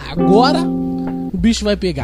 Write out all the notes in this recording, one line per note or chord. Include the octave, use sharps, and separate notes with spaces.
F3 C4 G4